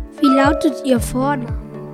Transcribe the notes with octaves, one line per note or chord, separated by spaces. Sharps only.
C#5 D#5 E5 E6